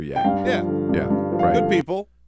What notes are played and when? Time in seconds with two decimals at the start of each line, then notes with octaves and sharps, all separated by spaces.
0.16 G5
0.24 G2 F5
0.46 F3
0.67 D3
0.89 G2
1.10 G2
1.32 F3
1.39 F5
1.53 D3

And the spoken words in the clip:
Yang. Yeah. Yeah, right. Good people.